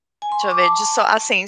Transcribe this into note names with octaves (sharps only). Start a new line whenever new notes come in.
G#5
C6
C#6
D6
A5